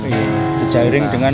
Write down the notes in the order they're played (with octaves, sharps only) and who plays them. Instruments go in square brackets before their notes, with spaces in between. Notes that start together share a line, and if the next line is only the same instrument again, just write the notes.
[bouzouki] C#3 F#3 G#3 [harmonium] C4 E4 C5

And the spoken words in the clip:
Iya. Jejaring SMK. dengan